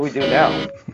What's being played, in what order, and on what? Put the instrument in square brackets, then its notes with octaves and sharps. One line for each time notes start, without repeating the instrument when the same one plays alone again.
[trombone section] C2 D#3 [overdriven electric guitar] G3 G#3 [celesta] C#5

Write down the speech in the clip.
we do now?